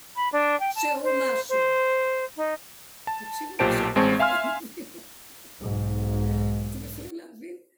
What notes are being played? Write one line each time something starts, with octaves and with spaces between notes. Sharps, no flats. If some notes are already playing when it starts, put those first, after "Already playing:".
B5
D4
G5
A5
C5
C5
D#4
A5
B1 A#2 G4 C5 A5 D7
A1 G#3 C4 A5 C#6 G#6
E5 F5 G#5 C6 F6
B1 G#2